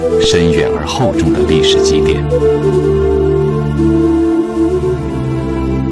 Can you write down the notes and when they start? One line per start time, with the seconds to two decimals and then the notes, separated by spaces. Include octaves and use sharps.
0.01 B4
0.10 A4
1.02 D5
1.13 E4
1.25 E4
1.36 F#4
1.48 G4
2.31 B4
2.40 A4
2.63 G4
2.72 F#4
2.82 G4
3.77 E4
4.56 E4
4.70 F#4
4.81 F#4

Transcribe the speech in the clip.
深远而厚重的历史积淀。